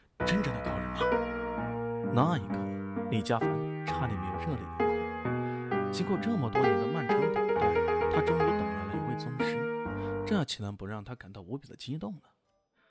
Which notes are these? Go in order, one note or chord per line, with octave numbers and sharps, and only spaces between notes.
B1 B4
B1
B4
A#3 A#4
A#2
G2
G2
A#3
D#3 G4
E2
E2
A#3 G#4
B2
G2 G4
G2
G#4
A#3 G4
G3 G#4
A#4
G#4
A#4
E2
G#4
A#4
G#4
E2 A#4
G#4
A#4
G#4
G#3
D#3
A#3 A#4
G1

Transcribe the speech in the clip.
真正的高人呐！那一刻，李家凡差点没有热泪盈眶。经过这么多年的漫长等待，他终于等来了一位宗师，这岂能不让他感到无比的激动呢？